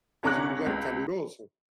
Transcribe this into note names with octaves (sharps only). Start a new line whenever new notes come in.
C2 C#4 A#5 D6 F#6
C#2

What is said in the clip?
Es un lugar caluroso,